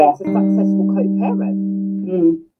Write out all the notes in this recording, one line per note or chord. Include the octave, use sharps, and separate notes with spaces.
G3 D#4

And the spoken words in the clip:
Yeah. to successful co-parent. Mm,